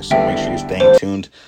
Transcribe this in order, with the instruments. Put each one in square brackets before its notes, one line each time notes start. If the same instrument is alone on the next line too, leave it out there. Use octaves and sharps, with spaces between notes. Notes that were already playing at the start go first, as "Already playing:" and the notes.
Already playing: [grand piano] D3 G3
[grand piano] D3 G3 B3 E4 A4 [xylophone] E5 G5
[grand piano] D3 G3 [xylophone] C5